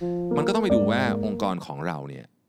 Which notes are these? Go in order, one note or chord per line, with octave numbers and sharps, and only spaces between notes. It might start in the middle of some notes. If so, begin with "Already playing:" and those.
Already playing: F3
A#3
G#2 D5
A#3